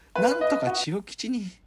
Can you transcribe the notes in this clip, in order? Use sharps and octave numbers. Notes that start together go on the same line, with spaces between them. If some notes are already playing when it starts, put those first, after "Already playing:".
B4
D#5
F#4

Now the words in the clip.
なんとか千代吉に